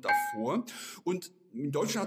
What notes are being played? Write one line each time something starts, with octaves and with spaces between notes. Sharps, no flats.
G#5 G6 C7